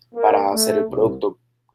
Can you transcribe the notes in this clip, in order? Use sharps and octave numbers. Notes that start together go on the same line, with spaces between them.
A#3
A3
C2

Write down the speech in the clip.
para hacer el producto,